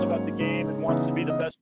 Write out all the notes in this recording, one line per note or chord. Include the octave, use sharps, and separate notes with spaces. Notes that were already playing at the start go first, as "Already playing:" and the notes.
Already playing: G#2 F#3 A#3 C#4 C#5
C#3 G#3 D#4
C#3 E3 B3 D#4 E5
D#5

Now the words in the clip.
about the game and wants to be the best